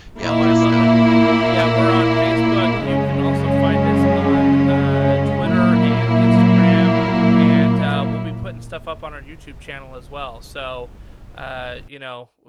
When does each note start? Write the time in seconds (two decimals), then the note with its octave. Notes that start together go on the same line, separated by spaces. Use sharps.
0.20 A#2 A#3 E4
2.84 F#2 C#3 G#3 C#4
5.47 A#2 F#3 A#3 E4